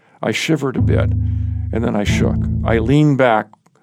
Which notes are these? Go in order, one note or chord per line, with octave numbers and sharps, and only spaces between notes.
D#2 G#2 B3
D#1 A1 E3 A3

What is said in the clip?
I shivered a bit, and then I shook. I leaned back,